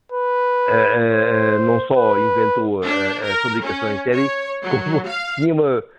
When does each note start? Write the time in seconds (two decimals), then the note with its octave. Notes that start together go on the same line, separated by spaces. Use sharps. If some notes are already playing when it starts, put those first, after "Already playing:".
0.12 B4
1.12 C5
1.97 B4
2.83 D4
3.22 A#4
3.63 C#4
4.13 C#5
4.63 F#3
5.08 F5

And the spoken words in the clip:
uh, não só inventou a, a, fabricação em série, como tinha uma,